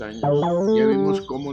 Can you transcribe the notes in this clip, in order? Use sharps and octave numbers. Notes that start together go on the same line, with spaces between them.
D3
F3
G3
A3
G3